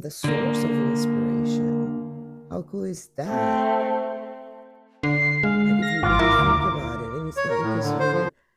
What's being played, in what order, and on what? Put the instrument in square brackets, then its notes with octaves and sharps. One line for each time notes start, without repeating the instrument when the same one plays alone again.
[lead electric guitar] D3 A#3
[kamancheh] A3 C4
[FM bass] D3 [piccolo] C7
[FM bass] G#3 [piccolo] F5
[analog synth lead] A#6
[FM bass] G#1 [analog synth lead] F4 [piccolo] D6
[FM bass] E4 [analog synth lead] A#4
[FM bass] D2
[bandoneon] C#5
A#4
A2
D3
C5
F3